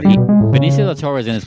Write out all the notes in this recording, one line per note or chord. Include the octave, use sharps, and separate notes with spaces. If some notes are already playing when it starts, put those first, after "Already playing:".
G3
B2
G#3
A2
C#3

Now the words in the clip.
He, Benicio del Toro is in this